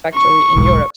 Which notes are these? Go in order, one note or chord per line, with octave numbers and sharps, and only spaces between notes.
C#6
E1 B1 G#2